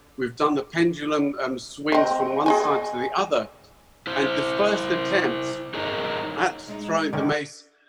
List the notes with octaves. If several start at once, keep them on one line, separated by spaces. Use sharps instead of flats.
C4 D#5
G#4 D#5 G#5
E4 C5
D#4 G#4 A#4 C#5 D#5
G#3 D4 D#4
D3 D#3 C#4 D5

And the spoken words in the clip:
We've done the pendulum um, swings from one side to the other. And the first attempt at throwing the mace